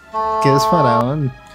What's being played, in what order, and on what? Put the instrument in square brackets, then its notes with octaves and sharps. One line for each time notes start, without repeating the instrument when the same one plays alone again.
[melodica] A3